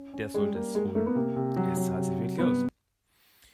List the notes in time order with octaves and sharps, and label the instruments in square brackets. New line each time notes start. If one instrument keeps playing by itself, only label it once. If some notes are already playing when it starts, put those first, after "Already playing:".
Already playing: [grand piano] C#4
C#4
[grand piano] G3 [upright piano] G#3
[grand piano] A#3
[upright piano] G#3 [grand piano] A#3
[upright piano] A3 [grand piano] A#3
[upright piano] B3
[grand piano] C3 [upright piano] A#3
[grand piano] C3
F#3
F#3
C3
C3
[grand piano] G2 [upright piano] B3